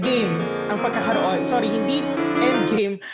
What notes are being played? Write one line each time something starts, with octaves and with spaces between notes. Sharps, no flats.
F2 D3 F3 A3 B3
G#3 A#3
F2 D3 F3 A#3 C4
B3 C#4
C#4
C4 D4
C#4 D#4
F2 D3 F3
F2 D3 F3 D4 E4
D4 E4
D#4 F4